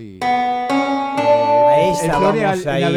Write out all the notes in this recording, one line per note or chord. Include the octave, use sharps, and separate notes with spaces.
B3
C#4
D4
B4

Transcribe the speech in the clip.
y eh, A el- esa el Floreal, vamos a en la ir.